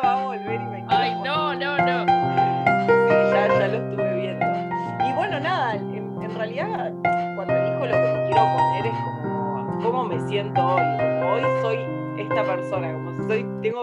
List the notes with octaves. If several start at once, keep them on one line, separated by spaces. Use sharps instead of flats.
G3 G5
A#2
F3 G5
F3
F3 F5
G5
C3
G5
G3 F5
A#4
G3 D#5
C5
C5
C3 D#5
G3 D#5
F3 F5
A#5
A#2
G5
C3
G3
F3
F3
F3 F5
C3 D#5
C3 D#5
D#5
A#5
C3 G5
A#5
A#2
G3
F3
C3
C3 G5
F5
C3 D#5
C5
C3 C5
D#3
C3 C5
C3
G3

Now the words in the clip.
va a volver y me Ay, morir. no, no, no. Sí, ya, ya lo estuve viendo. Y bueno, nada, en, en realidad cuando elijo lo que me quiero poner es como cómo me siento hoy, como hoy soy esta persona, como soy, tengo